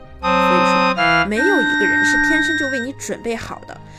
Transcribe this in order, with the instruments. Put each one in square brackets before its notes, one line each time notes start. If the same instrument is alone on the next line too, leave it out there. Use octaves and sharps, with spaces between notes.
[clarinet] F#3 [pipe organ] C4 D#6 [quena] A5
[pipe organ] E3 F6 [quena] F5
[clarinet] D4 [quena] G6 [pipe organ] A#6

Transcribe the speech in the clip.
所以说啊，没有一个人是天生就为你准备好的。